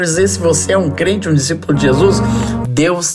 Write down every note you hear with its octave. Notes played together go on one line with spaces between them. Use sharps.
F#2
C#2 F#2 A#2 G#3 A#3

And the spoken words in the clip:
dizer, se você é um crente, um discípulo de Jesus, Deus